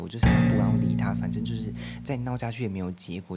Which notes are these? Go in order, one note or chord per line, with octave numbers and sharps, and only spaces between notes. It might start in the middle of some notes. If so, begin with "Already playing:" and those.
A#1 C#3